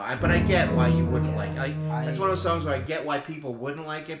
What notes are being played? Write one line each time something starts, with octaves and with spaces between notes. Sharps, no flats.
G1 D#2
F2 E3
D#3
D#3
F#2